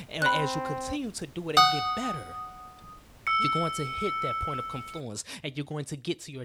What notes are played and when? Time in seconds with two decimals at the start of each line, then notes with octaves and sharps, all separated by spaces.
0.22 C4 B5 F#6
1.57 F#5 D#6
3.27 E6 C#7